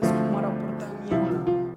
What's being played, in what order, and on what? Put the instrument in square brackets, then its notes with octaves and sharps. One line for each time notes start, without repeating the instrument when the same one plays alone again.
[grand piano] D2 D3 F3 C4 [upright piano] A3
[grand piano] C2 C3 F3 [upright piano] E4
[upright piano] F4
F4